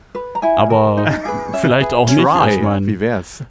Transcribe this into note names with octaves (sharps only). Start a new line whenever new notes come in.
B4
A#5
E4 G#5
A#4
D#4
G#4 B4
C#4 E5
G#4 B4
C#4
G#4 B4
C#4